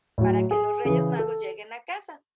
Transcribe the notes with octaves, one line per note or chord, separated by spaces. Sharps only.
A2 F#3
G#4
C#3 E3 G#4
A4